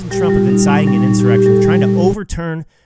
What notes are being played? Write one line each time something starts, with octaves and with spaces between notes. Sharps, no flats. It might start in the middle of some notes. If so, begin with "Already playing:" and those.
Already playing: A#2
G3 G4
G3 F4
G3 D#4
A#2 D#4
G3
A#2
G4
A#2
G4
G3 A4
G3
A#2